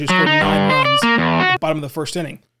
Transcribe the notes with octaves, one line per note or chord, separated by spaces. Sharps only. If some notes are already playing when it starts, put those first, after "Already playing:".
F#3
D#4
G2
C5
D5
A#3
E2
F#4